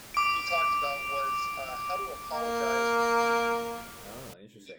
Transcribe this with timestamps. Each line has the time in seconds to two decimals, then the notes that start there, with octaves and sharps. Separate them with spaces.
0.14 D6 D7
2.31 A#3 A#4